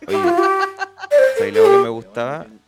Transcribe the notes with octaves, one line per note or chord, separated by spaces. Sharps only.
G4
F4
G4
D5
C5
A#4
A4
G4